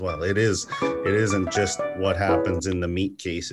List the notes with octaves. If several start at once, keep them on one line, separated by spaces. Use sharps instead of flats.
D6
C#6
C#4 E4 G#4 B4 D6
E6
D6
E5
F#5
D5
D5
E4 G#4 B4 C#5